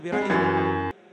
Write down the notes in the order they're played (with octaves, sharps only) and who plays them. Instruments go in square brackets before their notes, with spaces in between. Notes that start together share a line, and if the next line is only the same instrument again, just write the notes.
[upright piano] G#3
G3
[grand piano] F#2 [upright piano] E3 F#3
[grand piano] F#2